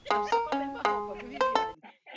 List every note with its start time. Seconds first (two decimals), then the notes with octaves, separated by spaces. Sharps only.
0.10 G#3
0.32 A#4
0.52 C#4
0.85 G#3
1.41 C5
1.55 A4